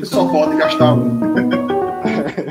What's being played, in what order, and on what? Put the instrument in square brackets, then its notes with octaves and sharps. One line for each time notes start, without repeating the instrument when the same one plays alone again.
[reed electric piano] C4
A5
D#4
D#5
B2
A#2
D#4
B3
C#5
G4
F#4
A3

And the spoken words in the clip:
Então... só pode gastar um.